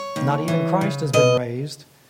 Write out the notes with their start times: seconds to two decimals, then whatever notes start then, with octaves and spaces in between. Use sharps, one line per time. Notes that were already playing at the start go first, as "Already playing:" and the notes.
Already playing: C#5
0.16 D#2
0.48 E3
0.81 C#3
1.13 B2 D#5